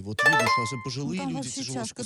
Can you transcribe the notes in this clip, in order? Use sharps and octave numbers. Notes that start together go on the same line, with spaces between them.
D5
A5
A4
E5
C6